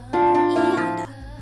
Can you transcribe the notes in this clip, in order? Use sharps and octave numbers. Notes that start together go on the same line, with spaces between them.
D4 F4
D4
A#3 E4
F3